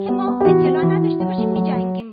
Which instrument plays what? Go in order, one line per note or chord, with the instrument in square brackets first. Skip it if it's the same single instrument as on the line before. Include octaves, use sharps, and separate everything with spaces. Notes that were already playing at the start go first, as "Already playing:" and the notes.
Already playing: [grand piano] G3
B3
B3
[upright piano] G4
[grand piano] E3 [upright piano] F#4
[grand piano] C4
E3
E4
F#3
A3
F#3
F#3